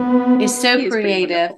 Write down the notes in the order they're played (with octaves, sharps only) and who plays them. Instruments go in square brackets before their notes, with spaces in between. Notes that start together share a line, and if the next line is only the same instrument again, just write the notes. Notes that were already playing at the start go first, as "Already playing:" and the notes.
Already playing: [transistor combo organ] B3